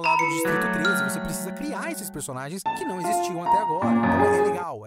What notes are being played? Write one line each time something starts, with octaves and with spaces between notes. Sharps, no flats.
A#5 B5
E4 B4 C#7
F#3 A3 D6
G3 F6
A5
F4
A#5
A#2
F#2
G#4